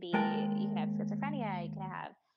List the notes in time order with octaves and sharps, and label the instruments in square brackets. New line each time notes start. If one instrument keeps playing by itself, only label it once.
[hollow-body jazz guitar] D#2 G#3 A#4 G5 A5